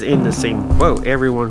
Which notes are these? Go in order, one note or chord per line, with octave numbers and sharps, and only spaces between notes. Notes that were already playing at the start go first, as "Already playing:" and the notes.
D3 D#3 F3 G3
C#2 C4